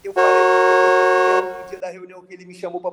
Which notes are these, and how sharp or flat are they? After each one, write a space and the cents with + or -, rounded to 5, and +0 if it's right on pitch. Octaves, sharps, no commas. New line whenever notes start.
F#4 +0 A#4 -15 C#5 -35